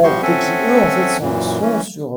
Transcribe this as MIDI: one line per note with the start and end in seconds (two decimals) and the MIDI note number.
0.04 0.22 53
0.04 0.22 55
0.04 0.22 66
0.04 0.22 67
0.04 0.22 84
0.04 0.22 85
0.23 1.17 60
0.23 1.17 61
0.23 1.17 69
0.23 1.17 76
0.23 1.17 78
0.23 1.17 80
1.21 1.60 42
1.21 1.60 46
1.21 1.60 52
1.61 1.81 52
1.61 1.81 61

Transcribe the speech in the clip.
Ben, fait, qui eux, en fait, sont, sont sur.